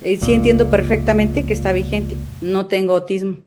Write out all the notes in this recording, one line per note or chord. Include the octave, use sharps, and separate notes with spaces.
F1 C#2 A#2